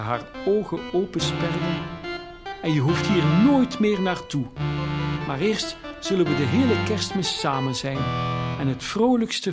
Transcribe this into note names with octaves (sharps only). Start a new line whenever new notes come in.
D4
C4
B3
E2 D3 F3 C4
D4
E4
F4
G4
B4
F2 D3 F3 C5
E5
D5
E5
D5
B4
D2 D3 F3
C5
B4
A4
F4
E4
D4
E4
G2 F3 F4
F4
G4
A4
A4
B4
E2 B2 D5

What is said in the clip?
haar ogen opensperde. En je hoeft hier nooit meer naartoe. Maar eerst zullen we de hele kerstmis samen zijn en het vrolijkste